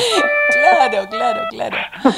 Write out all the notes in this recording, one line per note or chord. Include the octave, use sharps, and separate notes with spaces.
E5
D5
E5